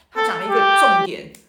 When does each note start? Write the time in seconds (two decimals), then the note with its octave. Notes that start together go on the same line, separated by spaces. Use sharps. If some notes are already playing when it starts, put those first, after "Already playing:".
0.17 A4
0.50 G4